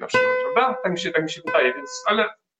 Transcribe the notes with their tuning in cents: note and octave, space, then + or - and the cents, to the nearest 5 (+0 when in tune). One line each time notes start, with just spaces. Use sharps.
B4 +45
B4 +45